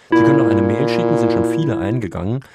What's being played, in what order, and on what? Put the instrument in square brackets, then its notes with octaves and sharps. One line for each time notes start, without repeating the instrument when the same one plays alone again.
[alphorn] A#2 [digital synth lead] E4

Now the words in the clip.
Sie können auch eine Mail schicken, sind schon viele eingegangen.